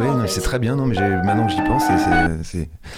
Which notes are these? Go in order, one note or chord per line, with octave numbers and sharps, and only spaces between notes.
A#4 D#5
F#4
A#4
C5 F#5
D#4 G5
D#4 A5
F#5
D#4 G5
F#5